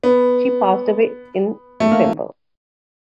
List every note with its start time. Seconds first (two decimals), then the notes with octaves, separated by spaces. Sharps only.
0.04 B3
1.80 A3
1.91 A#3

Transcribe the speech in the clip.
she passed away in December